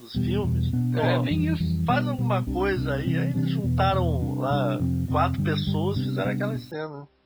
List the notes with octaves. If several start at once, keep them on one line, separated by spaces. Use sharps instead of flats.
E2 B2 G3 B3
E2 B2 G3 B3
B2 B3 D4
B2 B3 D4
F2 E3 G3
F2 E3 G3
B2 G3 B3
B2 G3 B3
C2 C3 G3 D4
C2 C3 G3 D4
C3 E3 G3 C4
C3 E3 G3 C4
E2 B2 B3
E2 B2 B3
C3 G3 D4
C3 G3 D4
F2 C3 F3 C4
F2 C3 F3 C4
G2 D3 G3
G2 D3 G3
C3 G3 B3 D4
C3 G3 B3 D4
B2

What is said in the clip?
dos filmes? Pô, é, bem isso. Faz alguma coisa aí. Aí eles juntaram lá quatro pessoas e fizeram aquela cena.